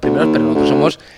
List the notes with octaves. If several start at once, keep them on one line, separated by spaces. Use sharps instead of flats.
D2
D#2
D2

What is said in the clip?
primeros, pero nosotros somos